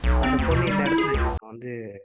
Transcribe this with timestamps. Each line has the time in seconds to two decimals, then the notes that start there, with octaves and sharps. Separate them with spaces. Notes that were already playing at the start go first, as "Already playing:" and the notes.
0.04 B1
0.23 C4
0.39 D2
0.51 B2
0.67 G3
0.86 E4
0.98 G#4
1.14 C#2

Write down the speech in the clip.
அந்த பொண்ணு இந்த இடத்துல வந்து